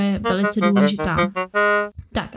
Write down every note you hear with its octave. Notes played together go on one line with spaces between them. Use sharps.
A#3
G#3
F3
B2
D3
D#3
F3
F#3
G#3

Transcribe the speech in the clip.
je velice důležitá. Tak